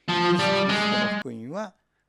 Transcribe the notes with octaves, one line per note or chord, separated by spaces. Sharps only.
F3
G3
G#3